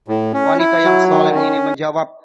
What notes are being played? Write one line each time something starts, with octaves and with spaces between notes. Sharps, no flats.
A2
C#4
E4
F#3
D#3
C#4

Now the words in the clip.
Wanita yang soleh ini menjawab,